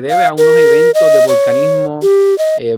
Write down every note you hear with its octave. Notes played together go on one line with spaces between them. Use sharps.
F5
A#4
D#5
C#5
G4
D#5